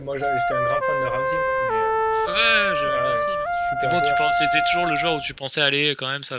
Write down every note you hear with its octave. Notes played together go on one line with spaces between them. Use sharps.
F5
D5
C5
C5
A4
D5
F5
F5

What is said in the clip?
Moi, j'étais un grand fan de Ramsey, moi, mais. Euh, ouais, je, merci. Mais... Super bon, tu penses, c'était toujours le joueur où tu pensais aller quand même, ça